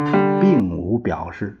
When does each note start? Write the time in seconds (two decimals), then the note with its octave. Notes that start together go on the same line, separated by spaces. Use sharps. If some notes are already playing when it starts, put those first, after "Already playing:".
Already playing: D3
0.13 G3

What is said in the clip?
并无表示。